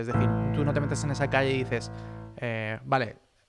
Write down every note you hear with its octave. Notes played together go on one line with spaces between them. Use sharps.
A1 E6